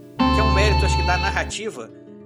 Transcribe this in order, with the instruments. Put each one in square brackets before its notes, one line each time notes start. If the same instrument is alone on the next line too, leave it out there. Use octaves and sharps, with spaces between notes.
[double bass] D2 C3 [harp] C4 [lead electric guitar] A4